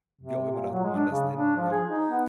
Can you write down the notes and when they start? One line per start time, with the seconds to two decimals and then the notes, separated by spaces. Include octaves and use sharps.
0.21 C3
0.52 A#2
0.72 F#3
0.83 G#3
0.95 D4
1.10 C#3
1.37 D4
1.57 F3
1.71 G#4
1.88 D#4
2.09 B3